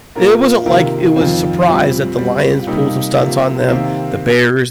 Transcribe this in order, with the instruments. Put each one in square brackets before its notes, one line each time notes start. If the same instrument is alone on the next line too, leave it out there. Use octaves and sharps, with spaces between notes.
[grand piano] A#2 A#3 F4 A#4
C3 D#3 A#3 F4 A#4
F2 D#3 C4 F4
A#2 G3 C4
A#2 G3 C4
F4
C3 G3 A#3 D#4
C3 F3 A#3
C3 D#3 A#3 C4